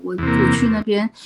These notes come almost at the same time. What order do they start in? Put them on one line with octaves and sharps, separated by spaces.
E2 C3 A#3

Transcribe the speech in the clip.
我我去那边